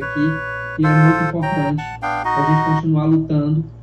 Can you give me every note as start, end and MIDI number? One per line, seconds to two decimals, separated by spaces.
0.01 0.76 71
0.01 0.76 73
0.83 1.30 65
0.83 1.30 69
0.83 1.30 72
1.42 1.69 54
1.42 1.69 79
1.42 1.69 82
1.78 1.95 78
1.78 1.95 81
2.02 2.23 59
2.02 2.23 62
2.02 2.23 77
2.02 2.23 79
2.25 2.79 63
2.25 2.79 66
2.25 2.79 75